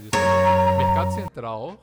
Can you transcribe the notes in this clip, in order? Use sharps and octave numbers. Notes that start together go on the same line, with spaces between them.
F#2 C#5 A#5